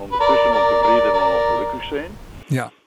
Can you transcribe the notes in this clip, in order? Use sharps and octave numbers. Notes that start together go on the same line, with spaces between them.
B4
A#4 D5
A#4 D5
A#4 D5
A#4 D5